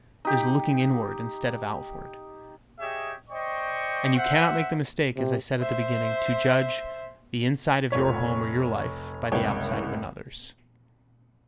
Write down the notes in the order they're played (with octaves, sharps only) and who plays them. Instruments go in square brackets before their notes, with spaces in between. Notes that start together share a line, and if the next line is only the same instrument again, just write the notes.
[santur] D#4 G4
[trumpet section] G4 G#4 C#5 D#5 E5 G5
C5 D5 D#5 G5 C#6
C5 E5 F#5
[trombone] C3
[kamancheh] C5 E5
[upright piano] F1 F4 C#5 B6
F#1 C2 G#3 B4 C#5 G5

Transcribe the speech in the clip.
is looking inward instead of outward. And you cannot make the mistake, as I said at the beginning, to judge the inside of your home or your life by the outside of another's.